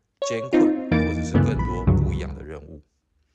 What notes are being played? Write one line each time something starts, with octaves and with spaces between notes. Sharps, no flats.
C#5
C4 D#4 F4
E2 E3 A#3 D#4 A6 D7
D2 G2 C#3 E3 A3 B3
A#1 B5
C#2 G2 D3 F#3